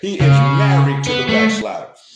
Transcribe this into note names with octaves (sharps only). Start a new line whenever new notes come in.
C#3
B3
A3